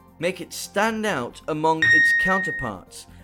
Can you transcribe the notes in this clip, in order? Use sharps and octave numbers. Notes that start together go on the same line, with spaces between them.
A#6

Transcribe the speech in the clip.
make it stand out among its counterparts